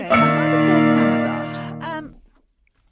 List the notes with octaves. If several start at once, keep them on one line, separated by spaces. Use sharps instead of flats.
A#2 D#3 D5 E5 F5 E6 C#7